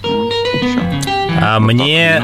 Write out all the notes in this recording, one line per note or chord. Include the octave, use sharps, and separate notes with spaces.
A#4
A#4
B4
B3
F2
C#3
G4
E3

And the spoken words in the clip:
Вот, все. А вот мне...